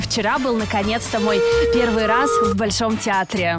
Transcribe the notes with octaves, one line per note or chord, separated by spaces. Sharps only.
A#4
G#4 A#4 D#6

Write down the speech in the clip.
Вчера был наконец-то мой первый раз в Большом театре.